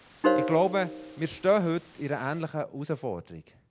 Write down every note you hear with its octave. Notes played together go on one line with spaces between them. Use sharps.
D#4 G4 A#4 C5 C#5 F5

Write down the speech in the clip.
Ich glaube, wir stehen heute in einer ähnlichen Herausforderung.